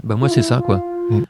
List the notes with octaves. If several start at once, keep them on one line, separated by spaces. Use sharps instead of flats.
F4
E4
F4